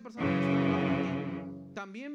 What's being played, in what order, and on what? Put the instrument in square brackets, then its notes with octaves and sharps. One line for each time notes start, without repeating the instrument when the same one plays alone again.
[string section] F#2 C#3 E3